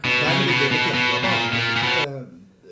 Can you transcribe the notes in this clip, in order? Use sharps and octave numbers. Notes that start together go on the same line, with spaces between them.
B2
C#3
B2
B2
B2
A#2
A#2
A#2
B2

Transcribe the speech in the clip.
coolt. Nej, men det blev ett jättebra band.